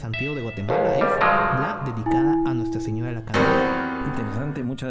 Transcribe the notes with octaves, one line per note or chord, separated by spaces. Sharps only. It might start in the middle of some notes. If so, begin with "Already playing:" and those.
E5
A1 D#2
C#2 G3
G2 D3 F3 F#3 G#3
E4 G#5
E2 D#3 F#3 G3 C4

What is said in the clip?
Santiago de Guatemala es la dedicada a Nuestra Señora de la Candelaria. Interesante, muchas